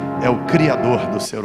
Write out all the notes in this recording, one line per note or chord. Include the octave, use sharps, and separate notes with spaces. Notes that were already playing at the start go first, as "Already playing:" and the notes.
Already playing: F#2 C#3 F3 G#3 F4
F#2 C#3 F3 G#3
B2 G3 E4
F4
E4
B2 G3 F4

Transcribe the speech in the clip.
é o Criador do ser